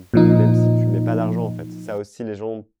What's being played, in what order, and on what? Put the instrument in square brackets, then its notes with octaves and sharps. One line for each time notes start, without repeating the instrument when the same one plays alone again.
[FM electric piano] A#2 F3 D#4